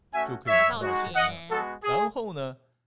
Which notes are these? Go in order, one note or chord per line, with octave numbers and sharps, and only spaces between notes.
A3 C#4 F#4 E5 G#5
C#5 E5
G#3 D#4 F#4
D#5 F#5
G#3 B3 F#4 A4
G#4